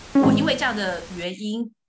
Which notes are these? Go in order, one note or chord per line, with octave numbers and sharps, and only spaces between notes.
C#4
A2 E3 G#3 C4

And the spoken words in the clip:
我因为这样的原因，